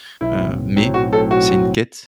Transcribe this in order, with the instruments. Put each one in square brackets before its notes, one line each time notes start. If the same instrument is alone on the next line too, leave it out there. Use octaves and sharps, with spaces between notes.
[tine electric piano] B1 [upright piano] E4
[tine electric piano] A2 F#3 C4
B1
A2 F#3 C4
[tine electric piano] B1 [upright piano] F#4
[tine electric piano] A2 F#3 C4 [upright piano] A4
[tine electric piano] B1 [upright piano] F#4
[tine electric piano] A2 F#3 C4